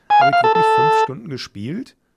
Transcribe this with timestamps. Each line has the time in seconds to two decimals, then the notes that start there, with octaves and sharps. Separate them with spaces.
0.10 G#5
0.21 F5
0.33 F5
0.44 A4
0.55 A4